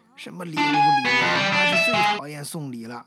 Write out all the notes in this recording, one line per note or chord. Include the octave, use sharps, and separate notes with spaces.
D4
G#5
B3
F2
G3
D4
E5
G#3